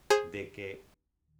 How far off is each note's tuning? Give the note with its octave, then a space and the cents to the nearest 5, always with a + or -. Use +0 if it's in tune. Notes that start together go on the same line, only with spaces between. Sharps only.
G#4 +0 C5 +20 G#5 +0